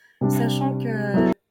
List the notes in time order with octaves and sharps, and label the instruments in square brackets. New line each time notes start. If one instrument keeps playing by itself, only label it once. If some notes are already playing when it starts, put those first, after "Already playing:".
[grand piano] C3 G3 D4
F#3 B3 E4 A4